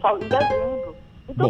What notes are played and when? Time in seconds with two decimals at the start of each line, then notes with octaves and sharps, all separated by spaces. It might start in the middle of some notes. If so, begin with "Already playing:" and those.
0.21 G4
0.31 G5
0.40 G#5
0.50 C5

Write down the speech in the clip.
em dezembro. Então,